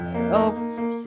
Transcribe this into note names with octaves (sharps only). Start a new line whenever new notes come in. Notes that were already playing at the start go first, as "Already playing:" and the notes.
Already playing: F2
A#3
D#4
A#3
A#3